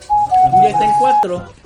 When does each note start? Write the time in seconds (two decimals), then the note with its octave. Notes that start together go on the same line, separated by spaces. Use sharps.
0.09 G#5
0.30 F#5
0.52 F#5
0.73 G#5